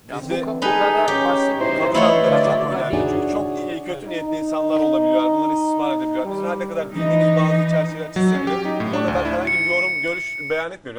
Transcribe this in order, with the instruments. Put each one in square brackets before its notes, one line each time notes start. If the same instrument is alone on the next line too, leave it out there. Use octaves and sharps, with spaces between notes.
[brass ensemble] D3 E3 C4
[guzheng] D#4 B4 [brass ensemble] G#4 A4 G#5
[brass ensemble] C#4 C#5 [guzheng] G4
[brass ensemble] C2 B2 [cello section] D#4 E4 C5
[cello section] E3 A3 [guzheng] E4 F4 C#5 [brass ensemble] B4 D#5
[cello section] D3 D5
[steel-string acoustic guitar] D4 D#4 F#4 G#4 C#5
[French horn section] D#4
G3
[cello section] E3 D#4
[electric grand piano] F#3
C#4
G4
D#4
A2
D4
D2
E4
[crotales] C#7